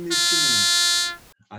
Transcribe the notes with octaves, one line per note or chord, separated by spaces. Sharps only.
F4